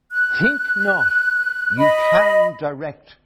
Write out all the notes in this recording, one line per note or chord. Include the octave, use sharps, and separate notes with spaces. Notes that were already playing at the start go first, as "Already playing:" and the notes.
F#6
D#5 B5